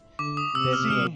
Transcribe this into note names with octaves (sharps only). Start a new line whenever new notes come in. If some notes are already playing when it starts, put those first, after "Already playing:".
D3 D6
D#6
C3 E6
F6
F6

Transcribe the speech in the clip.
Dentro Sí.